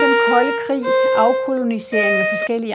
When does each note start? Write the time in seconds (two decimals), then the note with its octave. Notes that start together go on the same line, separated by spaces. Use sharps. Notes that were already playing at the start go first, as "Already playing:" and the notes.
Already playing: A#4
0.84 C5
1.93 D#5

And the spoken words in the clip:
den kolde krig, afkoloniseringen og forskellige